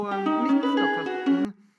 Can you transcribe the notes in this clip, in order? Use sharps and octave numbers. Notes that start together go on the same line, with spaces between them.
G4
D#4
C#4
B4
G#4
F#4
C#4